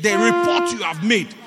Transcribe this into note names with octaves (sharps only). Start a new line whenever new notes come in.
F4